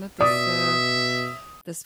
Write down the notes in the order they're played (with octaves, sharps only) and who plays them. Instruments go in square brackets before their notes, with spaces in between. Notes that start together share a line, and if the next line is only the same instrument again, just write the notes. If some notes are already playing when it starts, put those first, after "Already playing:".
[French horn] B2 [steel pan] D5 [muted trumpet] E5 [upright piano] D#6